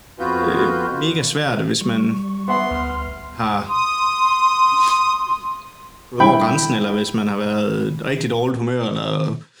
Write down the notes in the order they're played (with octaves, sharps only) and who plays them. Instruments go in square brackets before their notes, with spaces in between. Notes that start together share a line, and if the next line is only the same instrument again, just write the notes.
[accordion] F2 B3 F4 F#4 B4 G6
[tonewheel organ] G3 C#6
[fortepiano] B3 E5 F#5 [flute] C6
[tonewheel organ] D2 F6
[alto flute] C6 [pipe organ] D#6
[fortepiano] E4 G5 B5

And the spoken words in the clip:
øh, mega svært, hvis man har gået over grænsen, eller hvis man har været rigtig dårligt humør, eller